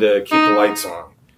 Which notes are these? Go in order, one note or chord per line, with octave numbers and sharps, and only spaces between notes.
D#4